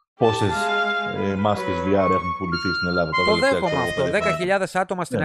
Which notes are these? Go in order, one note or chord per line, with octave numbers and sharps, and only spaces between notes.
G4 A5
G#3 F5
B4
F#3 B4
C#6
F6
C6
D#5
E5